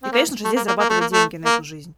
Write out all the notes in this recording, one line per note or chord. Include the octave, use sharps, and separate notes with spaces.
C4
A#3
A3
A#3
A#3
A#3
A3
A#3
A3
A#3